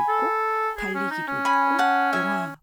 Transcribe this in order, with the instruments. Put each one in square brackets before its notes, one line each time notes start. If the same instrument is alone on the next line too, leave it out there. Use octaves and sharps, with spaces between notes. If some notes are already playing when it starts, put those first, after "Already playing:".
Already playing: [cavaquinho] G#5 B5
[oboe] A4
G#4
C#4
D#4
C#4
[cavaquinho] G#5 B5
F#5 A5
E5 G#5